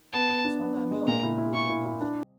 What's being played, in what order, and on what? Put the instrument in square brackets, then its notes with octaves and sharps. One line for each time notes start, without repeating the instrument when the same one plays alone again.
[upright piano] B3 [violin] A5
[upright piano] B3
D4
B3
B3
G#3
[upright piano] A#2 [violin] A#5
[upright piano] E4
E4
[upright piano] E4 [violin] C#6
[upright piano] E4
E4
D4